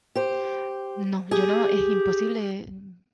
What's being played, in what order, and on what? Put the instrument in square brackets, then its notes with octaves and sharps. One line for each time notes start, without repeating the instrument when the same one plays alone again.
[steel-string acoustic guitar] G4 C5
[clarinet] G4 [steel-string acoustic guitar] G#4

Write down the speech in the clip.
No, yo no, es imposible.